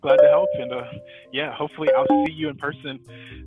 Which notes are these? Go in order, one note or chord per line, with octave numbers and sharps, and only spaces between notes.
C5
D5
C5
D4